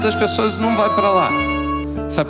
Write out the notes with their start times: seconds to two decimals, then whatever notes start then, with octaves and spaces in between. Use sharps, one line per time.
0.02 F5
0.69 C#5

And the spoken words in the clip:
das pessoas não vai para lá? Sabe